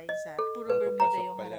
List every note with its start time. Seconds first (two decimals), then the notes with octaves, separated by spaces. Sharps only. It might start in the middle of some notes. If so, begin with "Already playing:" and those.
0.09 D#5
0.39 A4
0.70 B4
1.00 A#5